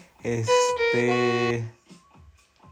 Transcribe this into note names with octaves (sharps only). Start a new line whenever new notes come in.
B4
A#4
F#4